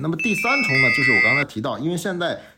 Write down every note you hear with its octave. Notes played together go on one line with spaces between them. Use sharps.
E7
D#7
D7
D#6 C#7
B6
D#6 C7
G6 B6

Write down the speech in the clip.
那么第三重呢，就是我刚才提到，因为现在。